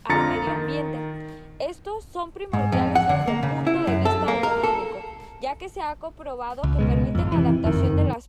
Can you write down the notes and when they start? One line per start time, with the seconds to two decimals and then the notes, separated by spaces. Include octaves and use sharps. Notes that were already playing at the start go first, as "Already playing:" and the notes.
0.09 F2 D3 F4 A#5 A6 C#7
0.47 D#3
2.53 G#2
2.72 F2
2.95 F#5
3.09 D3
3.28 A#3
3.43 C#3
3.67 E4
3.87 F#2
4.05 A4
4.28 A#3
4.43 A#4
4.63 A4
6.63 C#2
6.79 C#2 B2 G#3
7.15 G#1 F2
7.32 C3 E3
7.64 F#1 F2 D#3